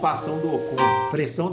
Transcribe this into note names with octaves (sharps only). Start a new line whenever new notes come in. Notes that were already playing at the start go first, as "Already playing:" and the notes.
D#4 A#4 C#5
G2 G4 A#4 C5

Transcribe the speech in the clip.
passão do Ocon, pressão